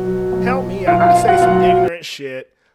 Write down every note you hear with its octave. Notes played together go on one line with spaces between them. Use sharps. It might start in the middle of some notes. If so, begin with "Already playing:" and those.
Already playing: B2 F#3 F#4
B2 F#3
B2 F#3 F4 F5
F4 F5
F#4 F#5
B2 F#3 F4 F5